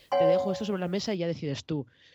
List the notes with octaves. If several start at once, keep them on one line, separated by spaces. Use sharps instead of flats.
C#5 F#5 G#5 C6